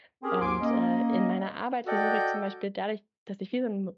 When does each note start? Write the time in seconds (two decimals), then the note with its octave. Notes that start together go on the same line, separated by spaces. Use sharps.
0.23 C4 C#4 G4 G#4 A#4
0.41 D#2 G#2 G#5 C6 D6
0.61 A#3 C#4 D#5
1.87 F#4 A4 D5 D#5 F#5 G5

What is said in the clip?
Und äh, in meiner Arbeit versuche ich zum Beispiel dadurch, dass ich wie so ein